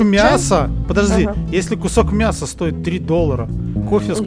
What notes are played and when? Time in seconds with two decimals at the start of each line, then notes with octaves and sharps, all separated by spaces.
0.16 D1 C2 A#3 C#4
0.30 C#3 C#4
0.55 A1 A#2 E3
0.88 C#2 A3
1.34 A#1 E3
1.96 D2 D#3 E3 C#4
2.66 E2
3.18 G1
3.49 A#1
3.76 G#2